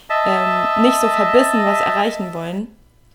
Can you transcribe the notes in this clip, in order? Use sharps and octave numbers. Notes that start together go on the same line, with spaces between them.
D#5 E5 A5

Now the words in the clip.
ähm, nicht so verbissen was erreichen wollen,